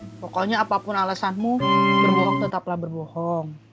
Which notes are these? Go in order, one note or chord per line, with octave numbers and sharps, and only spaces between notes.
C3 G3 C#4 C6